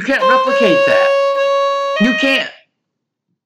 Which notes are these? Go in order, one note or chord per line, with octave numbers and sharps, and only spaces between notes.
C5
C#5
C#5
D#5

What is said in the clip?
can't replicate that. You can't.